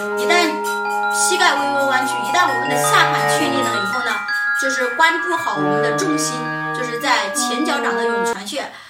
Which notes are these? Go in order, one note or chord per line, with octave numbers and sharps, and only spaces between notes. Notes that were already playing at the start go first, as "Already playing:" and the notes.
Already playing: G#3 F6
A#5
B6
G#3 A#5
F6
G#5
F6
G#5
B5
B2 G#5
F6
G#5
B5
B2 G#5
A#6
D3 F7
D#6
G#5
A#6
A#2 F7
D#6
F6
B6
D7
G#6
F6
B6
D7
G#6
D6
D7
D3 D6
G#6
D#3 D6
D7
D6
G#6
D6
D7
D4 F7
G#6
B3 D6
D7
A#3 F7
G#6
F6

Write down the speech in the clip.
一旦膝盖微微弯曲，一旦我们的下盘确立了以后呢，就是关注好我们的重心，就是在前脚掌的涌泉穴，